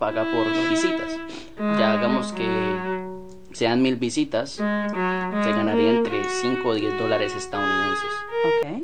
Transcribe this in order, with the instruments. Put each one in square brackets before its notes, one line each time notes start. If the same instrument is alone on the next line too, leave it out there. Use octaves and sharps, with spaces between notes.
[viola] E4
G#3
F#3
G#3
F#3
G#3
A#3
F#4
F#4
G#4
A#4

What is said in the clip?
paga por visitas. Ya hagamos que sean mil visitas, se ganaría entre 5 o 10 dólares estadounidenses. Ok.